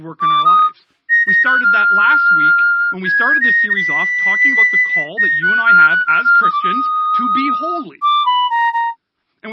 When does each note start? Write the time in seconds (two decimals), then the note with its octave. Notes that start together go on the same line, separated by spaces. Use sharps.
0.20 D6
0.45 D#6
1.10 A#6
1.27 A#6
1.45 F#6
1.63 F6
3.05 G#6
3.41 A#6
3.70 A#6
3.76 B6
5.18 A#6
5.42 F#6
5.65 F6
5.89 F#6
6.07 F6
6.24 F6
6.42 D#6
6.52 D6
6.62 D#6
8.02 D6
8.26 B5
8.50 A#5
8.73 A#5